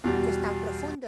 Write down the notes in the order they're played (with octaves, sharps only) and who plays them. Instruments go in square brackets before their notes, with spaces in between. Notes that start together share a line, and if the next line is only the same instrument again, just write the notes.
[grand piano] E2 B2 G3